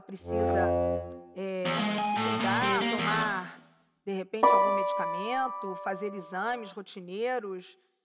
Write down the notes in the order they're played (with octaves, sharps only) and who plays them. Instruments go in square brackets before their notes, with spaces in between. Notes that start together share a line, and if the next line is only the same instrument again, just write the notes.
[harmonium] F2
[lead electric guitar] E2
G#3
G#5
A2
A#2
G3
A#3
E2
[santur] D5 B5 D6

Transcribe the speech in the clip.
precisa é, se cuidar, tomar, de repente, algum medicamento, fazer exames rotineiros